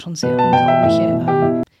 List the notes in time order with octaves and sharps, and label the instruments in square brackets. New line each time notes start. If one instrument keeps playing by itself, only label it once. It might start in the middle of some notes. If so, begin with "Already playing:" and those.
[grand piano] B2 B4
A5
B2 G5
E5
A2 E3 E5
B2
G4
B2 E4